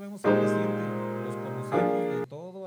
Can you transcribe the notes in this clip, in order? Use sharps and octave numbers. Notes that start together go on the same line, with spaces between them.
A#2 G#3 D#4 G4 C5
F3 A#3 D4 F4 G#4